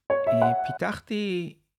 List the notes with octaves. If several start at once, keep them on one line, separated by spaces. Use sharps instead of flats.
C#5
E5
F#5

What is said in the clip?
אה, פיתחתי